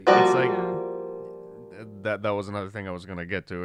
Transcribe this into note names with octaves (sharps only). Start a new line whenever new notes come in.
F3 G3 A#3 F#4 D5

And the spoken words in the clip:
It's like yeah. That that was another thing I was gonna get to.